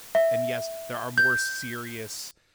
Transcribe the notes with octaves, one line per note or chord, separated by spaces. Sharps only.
E5
G6